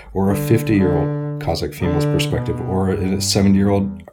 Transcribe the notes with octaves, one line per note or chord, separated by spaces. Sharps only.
D3
D3
D3
B2
G2
E2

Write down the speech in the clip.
or a fifty year old Kazakh female's perspective or a 70 year old